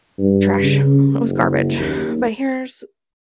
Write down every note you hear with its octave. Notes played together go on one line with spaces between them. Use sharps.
G2
C#3
F#1
D#2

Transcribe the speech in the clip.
trash, it was garbage. But here's